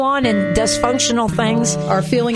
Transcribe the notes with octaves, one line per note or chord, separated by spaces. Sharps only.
A2 D4
D#3 F#3
D3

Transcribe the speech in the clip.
on in dysfunctional things. Or feeling